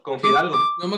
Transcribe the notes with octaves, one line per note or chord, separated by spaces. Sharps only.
D6
D6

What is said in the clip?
con Fidalgo. No me